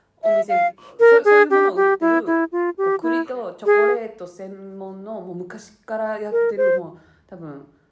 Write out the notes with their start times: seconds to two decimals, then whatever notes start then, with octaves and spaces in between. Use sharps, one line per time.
0.23 E5
0.49 F5
1.00 A#4
1.25 G#4
1.50 G4
1.76 G4
2.01 E4
2.26 E4
2.52 F4
2.78 G4
3.03 E4
3.66 G#4
6.32 A#4
6.57 C5